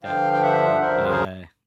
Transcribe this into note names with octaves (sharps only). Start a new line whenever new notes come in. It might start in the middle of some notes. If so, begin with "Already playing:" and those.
G2 D3 F3 F5 G5
G5
E5 F#5
D2 C#3 F3 A#4 C5
G#4 A#4